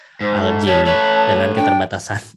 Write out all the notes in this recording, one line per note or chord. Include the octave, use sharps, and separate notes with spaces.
G#2 C5
A3
G3 G#3 C#5 A5
A3 B4 C#5
D4 G5